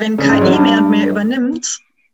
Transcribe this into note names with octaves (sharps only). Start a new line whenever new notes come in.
C#3
G#2
F#3
G2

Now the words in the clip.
wenn KI mehr und mehr übernimmt,